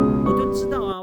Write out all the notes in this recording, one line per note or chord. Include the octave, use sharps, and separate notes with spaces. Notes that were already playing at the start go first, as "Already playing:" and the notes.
Already playing: C#2 B2 G#3 C#4 D#6
G3 B3 C#6